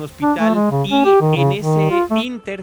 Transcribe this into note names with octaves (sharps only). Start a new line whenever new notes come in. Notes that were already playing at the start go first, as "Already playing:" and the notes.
D4
A3
G#3
C#3
C#4
G4
D#3
C#3
D#3
F4
A3